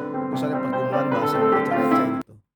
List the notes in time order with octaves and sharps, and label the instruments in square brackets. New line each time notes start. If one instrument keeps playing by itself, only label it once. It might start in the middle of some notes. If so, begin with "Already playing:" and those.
Already playing: [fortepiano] D3 G3 C4 B4
G3 C4
C3
G3 C4
C3 C5
G3 C4 D5
D3 B4
A4
A3 C4
A4
D3 G4
A3 C4 F4
C3 E4